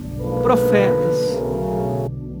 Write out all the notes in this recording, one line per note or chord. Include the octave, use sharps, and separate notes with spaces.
G#2 F3 A#3 A4 B4
C#3 F#3 A3 G#4 A#4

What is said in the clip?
profetas.